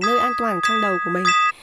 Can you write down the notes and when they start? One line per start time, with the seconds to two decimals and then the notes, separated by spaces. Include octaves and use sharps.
0.01 D#6 G#6 B6 E7
0.63 D#6 G#6 B6 E7
1.25 D#6 G#6 B6 E7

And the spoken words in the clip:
nơi an toàn trong đầu của mình.